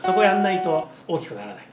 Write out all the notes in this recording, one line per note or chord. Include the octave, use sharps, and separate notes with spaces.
F#4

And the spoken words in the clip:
そこやんないと大きくならない。